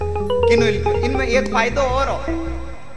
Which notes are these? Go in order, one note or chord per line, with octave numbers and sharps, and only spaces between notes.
E2 G#4
G3 G#4
B4
E2 A#4
B2 G#4
E2
G#4
E2 A#4
G#4
A#1 G4
G#3
G#3
A#1
A#1
A#1
B1 E4
B1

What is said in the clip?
किन इनमें एक फायदो और हो।